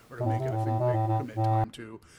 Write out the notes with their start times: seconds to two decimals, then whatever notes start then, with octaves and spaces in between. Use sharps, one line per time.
0.21 B2
0.25 A2
0.39 C3
0.52 A2
0.66 A2
0.80 B2
0.94 A2
1.08 A2
1.35 A2